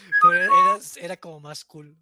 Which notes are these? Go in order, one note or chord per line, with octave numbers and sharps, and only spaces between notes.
G#6
D#6
G6
G#6
C#6